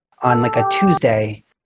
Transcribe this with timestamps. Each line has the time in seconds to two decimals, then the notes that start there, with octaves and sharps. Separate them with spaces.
0.23 A4
0.54 G4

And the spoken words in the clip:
on like a Tuesday.